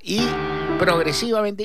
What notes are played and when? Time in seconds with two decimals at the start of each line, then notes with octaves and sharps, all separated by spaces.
0.18 D2 D#3 G4 F#5
0.69 E4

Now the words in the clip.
y progresivamente,